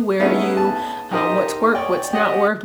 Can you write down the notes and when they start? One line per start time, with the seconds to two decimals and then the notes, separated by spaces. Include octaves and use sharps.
0.19 A3 B3 C#4 D#4 E4 G#4
0.57 A5
1.12 D#4 G4 A#4 C5 D#5
1.75 C#5 D5 G5
2.13 G4 D#5 F#5